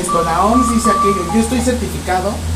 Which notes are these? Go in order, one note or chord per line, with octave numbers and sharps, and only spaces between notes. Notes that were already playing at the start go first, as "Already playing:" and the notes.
Already playing: E4 G4 C#5
D6
C#6
D6
D#6
D6
D6
G#5
G5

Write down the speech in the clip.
esto, la OMS dice aquello, yo estoy certificado